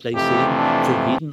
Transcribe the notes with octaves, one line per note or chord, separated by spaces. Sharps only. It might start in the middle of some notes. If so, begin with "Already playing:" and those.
F2 C3 E3 A3 C4 G4
D4